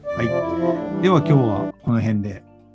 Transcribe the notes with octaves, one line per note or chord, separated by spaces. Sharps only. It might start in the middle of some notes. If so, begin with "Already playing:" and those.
F2 D5
C3 F3
F2 E4
C3 F3
A2 D4
E3 G3
A2
E3 G3
A2
E3 G3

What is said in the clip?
はい。では今日はこの辺で。